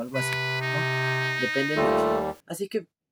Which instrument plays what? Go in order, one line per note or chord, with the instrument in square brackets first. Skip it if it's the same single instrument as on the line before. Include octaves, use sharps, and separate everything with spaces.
[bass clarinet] C3 [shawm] B4
[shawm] D#4
[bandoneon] D#2 G3 [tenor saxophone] A3 [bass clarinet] F4